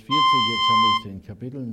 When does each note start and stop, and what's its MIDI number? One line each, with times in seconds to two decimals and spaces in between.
0.11 0.97 84